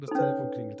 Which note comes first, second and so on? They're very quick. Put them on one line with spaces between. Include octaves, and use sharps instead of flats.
A4 D#4 C#4 B4 C#5